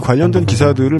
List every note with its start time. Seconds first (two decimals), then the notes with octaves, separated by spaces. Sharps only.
0.23 A#2
0.36 G#2
0.48 G2
0.61 G#2